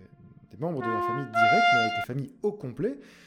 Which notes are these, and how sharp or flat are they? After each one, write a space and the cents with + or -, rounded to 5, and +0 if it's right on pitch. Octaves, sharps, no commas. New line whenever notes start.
F4 +20
F5 +5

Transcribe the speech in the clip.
membres de la famille directe, mais avec les familles au complet,